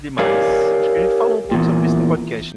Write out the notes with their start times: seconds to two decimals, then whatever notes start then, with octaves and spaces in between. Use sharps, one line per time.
0.19 G4 A#4 C#5 D5 F5 G#5
1.51 E2 A#2